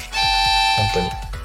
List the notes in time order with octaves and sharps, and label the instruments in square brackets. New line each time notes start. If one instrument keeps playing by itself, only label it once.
[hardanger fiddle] G5 A5